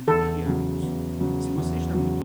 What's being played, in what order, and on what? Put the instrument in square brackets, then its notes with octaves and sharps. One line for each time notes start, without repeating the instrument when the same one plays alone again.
[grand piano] E2 [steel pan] A4
[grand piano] C#3 F#3
E2
C#3 F#3
E2
C#3 F#3